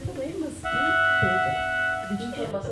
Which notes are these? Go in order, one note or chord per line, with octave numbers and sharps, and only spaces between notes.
E5 F#5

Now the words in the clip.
problemas e perda de dinheiro. Informação